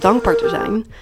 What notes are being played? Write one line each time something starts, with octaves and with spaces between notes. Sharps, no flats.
A#4
A#4
G4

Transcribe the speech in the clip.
dankbaar te zijn